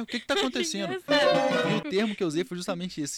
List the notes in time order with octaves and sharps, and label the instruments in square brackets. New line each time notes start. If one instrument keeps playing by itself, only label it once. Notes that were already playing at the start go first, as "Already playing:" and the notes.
[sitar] C#4 D5
F4 F#4 C5
B3
A#3 B4 D#5
D3 E3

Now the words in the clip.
O que que tá acontecendo? E, e- e o termo que eu usei foi justamente esse.